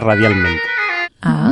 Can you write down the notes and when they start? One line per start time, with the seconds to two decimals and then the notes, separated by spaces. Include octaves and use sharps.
0.09 B4
0.21 G#4
0.32 B4
0.44 A#4
0.55 A#4
0.67 B4
0.78 G#4
0.89 F4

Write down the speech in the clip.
Radialmente ah.